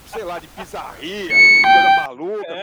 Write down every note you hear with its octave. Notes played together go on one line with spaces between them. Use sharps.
C#7
G5